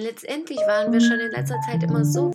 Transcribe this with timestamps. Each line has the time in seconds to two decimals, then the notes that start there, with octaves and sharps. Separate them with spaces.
0.57 D#5
0.87 A#3
1.03 G#6
1.37 C#3
1.54 A5
1.73 E3
1.90 D3
2.15 F4